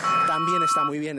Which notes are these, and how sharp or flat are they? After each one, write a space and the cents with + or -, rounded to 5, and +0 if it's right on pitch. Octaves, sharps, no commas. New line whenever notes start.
C#6 +0 E6 +10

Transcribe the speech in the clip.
también está muy bien.